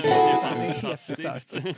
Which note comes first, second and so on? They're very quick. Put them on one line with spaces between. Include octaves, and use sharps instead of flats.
A4 E4 F#4 G#4